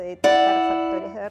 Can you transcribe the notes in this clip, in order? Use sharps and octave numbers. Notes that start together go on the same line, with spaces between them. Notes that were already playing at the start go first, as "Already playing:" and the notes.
E4 D5 F#5